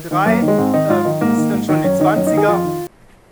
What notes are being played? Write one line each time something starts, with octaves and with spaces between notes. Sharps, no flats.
D#3
F#2 A#3
D#3
G#3
G#2 C4
D#3 D#4
G#2 F4
D#3 D#4
G#2 A#3
D#3
G#2
D#3
F#2 C#4
D#3 D#4
F#2 C#4
D#4
D#3
G#4
F2 F4
D#3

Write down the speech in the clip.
drei ähm, ist es dann schon die 20er.